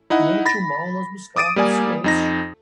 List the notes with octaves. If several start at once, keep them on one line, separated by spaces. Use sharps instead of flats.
D#4 E4 D#5 F#5
B5 A6 A#6
D6 D#6 A6 D7 D#7
G3 A#3 D5 G#5
F2 D#4 A#6